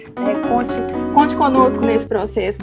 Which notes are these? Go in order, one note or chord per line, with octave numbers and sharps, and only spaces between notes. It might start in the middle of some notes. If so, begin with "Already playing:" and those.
B3
C#4
D#4
C#4 F#4
C#4 F#4
B3 D#4
B3 D#4
G#3 C#4
C#4